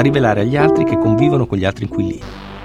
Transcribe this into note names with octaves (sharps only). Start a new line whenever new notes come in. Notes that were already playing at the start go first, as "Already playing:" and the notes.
Already playing: E4 G4
E4 G4
E4
E4
E4
F4
E4